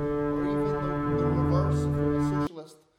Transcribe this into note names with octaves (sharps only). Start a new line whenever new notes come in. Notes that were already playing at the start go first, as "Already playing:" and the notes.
Already playing: D3
E2 B2
D3